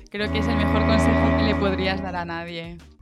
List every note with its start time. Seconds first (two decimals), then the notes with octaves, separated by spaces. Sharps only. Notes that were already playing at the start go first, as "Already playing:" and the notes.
0.19 E2 C#4